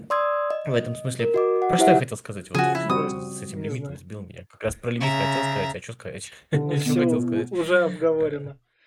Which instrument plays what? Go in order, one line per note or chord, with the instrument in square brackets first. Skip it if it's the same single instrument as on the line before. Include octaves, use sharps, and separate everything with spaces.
[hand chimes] D5 C6 D#6 E6 G#6
D#5
A#4
F#4 D#5 D6
F#5
E4 G4 C5 E5 F#5
[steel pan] C#3 F3 [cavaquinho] F#4 G#4
[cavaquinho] E4
[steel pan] G3 C4 F#4 [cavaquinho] D#6
[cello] C#3 [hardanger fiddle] E5 A#5
[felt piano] D3
B2